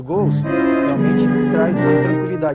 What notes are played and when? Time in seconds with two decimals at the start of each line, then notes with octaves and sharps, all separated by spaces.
0.16 G#2 D3
0.46 C#4 E4 F4 C5 D#5
0.97 D3 F3 G3 B3 G#4
1.74 C3 D4 G4 A#4
2.08 D#4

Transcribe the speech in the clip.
gols, realmente traz uma intranquilidade.